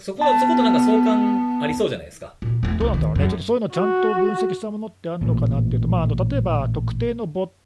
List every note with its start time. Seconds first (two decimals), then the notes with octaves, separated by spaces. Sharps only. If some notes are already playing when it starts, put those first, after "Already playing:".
0.21 B3 A5
2.42 A#2
2.63 E2 A3
2.80 C2
2.94 D#3
3.16 F#2
3.74 F#4
5.21 A1 A#2